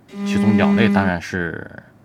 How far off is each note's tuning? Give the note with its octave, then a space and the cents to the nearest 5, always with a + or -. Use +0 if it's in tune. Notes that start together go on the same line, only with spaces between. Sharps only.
G3 +45